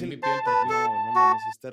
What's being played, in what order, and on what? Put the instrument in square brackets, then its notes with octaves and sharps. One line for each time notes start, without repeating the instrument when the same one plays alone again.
[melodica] C5 [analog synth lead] A5
[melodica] B4
A4
F#4